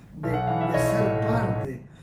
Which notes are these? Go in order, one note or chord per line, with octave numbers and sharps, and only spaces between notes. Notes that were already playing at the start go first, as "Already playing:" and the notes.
B1
F#5
E3 F5
E5
B1 C#5 D#5
A2
B1